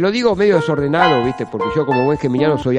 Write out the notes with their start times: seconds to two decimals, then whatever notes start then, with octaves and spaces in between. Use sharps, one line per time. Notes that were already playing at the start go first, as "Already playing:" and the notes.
0.53 A#4
0.98 F5 F#5 G#5 B5 C6
1.60 A#4 C6
1.91 A5
2.38 D4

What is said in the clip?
lo digo medio desordenado, viste, porque yo como buen geminiano soy